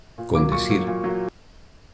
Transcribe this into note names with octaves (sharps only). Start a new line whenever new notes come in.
A#2
F#3 A#3 D6
A#2 C#6
F#3 A#3
A#2
F#3 A#3